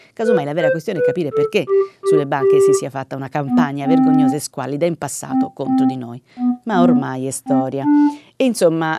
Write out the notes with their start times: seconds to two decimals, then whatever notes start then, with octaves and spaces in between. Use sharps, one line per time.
0.24 B4
0.61 C5
0.97 B4
1.33 A4
1.69 G4
2.06 G4
2.42 G4
3.50 B3
3.85 C4
5.31 C4
5.66 C4
6.39 B3
6.75 B3
7.48 C4
7.84 D4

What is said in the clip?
Casomai la vera questione è capire perché sulle banche si sia fatta una campagna vergognosa e squallida in passato contro di noi. Ma ormai è storia. E insomma,